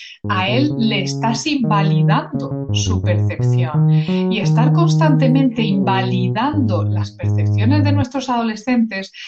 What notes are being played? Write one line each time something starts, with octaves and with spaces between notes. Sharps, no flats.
G#2
B2
C#3
D#3
C#3
C#3
G#2
F#2
G#2
B2
D#3
F#3
D#3
D#3
C#3
B2
G#2
G#2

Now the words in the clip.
a él le estás invalidando su percepción. Y estar constantemente invalidando las percepciones de nuestros adolescentes